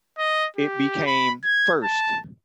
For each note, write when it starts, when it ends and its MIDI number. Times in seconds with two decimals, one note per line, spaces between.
0.19 0.47 75
0.57 1.02 67
1.07 1.31 83
1.44 1.73 92
1.84 2.19 81